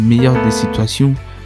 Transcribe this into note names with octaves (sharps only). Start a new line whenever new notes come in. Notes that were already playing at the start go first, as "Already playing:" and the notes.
A#3
A3 B3